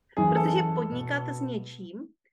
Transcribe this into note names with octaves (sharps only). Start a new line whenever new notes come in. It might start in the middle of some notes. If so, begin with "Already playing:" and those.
F#2 E3 G#4
A4
B2